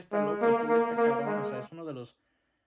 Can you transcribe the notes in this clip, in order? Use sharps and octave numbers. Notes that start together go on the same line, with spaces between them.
G#3
A#3
A#3
A#3
G#3